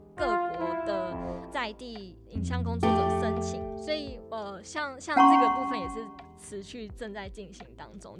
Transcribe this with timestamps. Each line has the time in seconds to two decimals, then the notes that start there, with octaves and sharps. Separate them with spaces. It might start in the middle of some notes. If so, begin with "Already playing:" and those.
0.17 F4
0.58 E4
1.08 F2
2.36 F2
2.83 A3 G4
5.16 C#4 F#5 A#5 C6 C#6